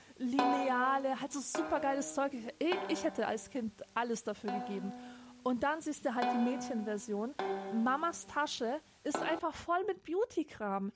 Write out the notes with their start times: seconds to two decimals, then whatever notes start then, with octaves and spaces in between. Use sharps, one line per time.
0.39 B3
1.55 D#3
2.72 G3
4.48 B3
6.22 B3
7.39 G3
9.15 E3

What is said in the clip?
Lineale, halt so super geiles Zeug. Ich, ich hätte als Kind alles dafür gegeben. Und dann siehst du halt die Mädchenversion. Mamas Tasche ist einfach voll mit Beauty-Kram.